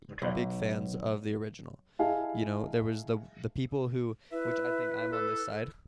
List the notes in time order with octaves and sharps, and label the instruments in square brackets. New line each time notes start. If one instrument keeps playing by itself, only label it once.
[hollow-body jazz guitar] B1
[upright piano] E4 G#4 D#5 F5 G#5 A5
[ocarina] E4 [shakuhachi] B4 [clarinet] E5
[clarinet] A4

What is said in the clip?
Okay. big fans of the original. You know, there was the the people who, which I think I'm on this side.